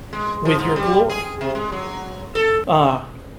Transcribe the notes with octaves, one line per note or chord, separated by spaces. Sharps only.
G#3
F3
G#2
G3
G#4
C3
G#3
F#3
A4